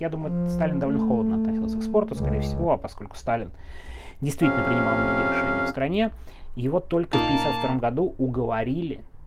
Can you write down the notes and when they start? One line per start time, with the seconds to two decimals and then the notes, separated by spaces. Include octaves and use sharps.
0.25 F3
0.88 A3
2.17 C#2
4.42 F2 C3 C#4 F5
7.13 A#2 A#3 D#4 A5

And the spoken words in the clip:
я думаю, Сталин довольно холодно относился к спорту, скорее всего, а поскольку Сталин действительно принимал многие решения в стране, его только в 1952 году уговорили